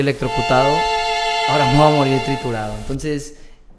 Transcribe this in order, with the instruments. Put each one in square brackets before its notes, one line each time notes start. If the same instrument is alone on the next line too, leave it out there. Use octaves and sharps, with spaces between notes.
[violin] A4 F5